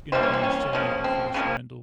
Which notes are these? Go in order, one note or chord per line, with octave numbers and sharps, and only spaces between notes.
C3 E3 G3 A#3 C5
C#4
C4
C#4
C#3 F3 A#3
C4
C#3 F3 A#3 C#4